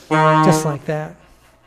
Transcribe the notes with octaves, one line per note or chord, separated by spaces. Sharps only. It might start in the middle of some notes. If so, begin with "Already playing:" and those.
D#3